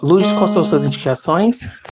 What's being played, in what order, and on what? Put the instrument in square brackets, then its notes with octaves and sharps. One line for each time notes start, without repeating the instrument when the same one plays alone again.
[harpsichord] G#3 D#5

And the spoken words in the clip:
Lud, quais são suas indicações?